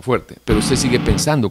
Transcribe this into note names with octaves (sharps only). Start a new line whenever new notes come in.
F2 D3 G#3 A3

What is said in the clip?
fuerte. Pero usted sigue pensando